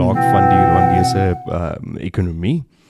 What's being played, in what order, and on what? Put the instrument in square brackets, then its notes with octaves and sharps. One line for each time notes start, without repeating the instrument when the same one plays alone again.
[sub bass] B2 [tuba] E3 [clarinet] C4 [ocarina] F#5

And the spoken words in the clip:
raak van die Rwandese um, ekonomie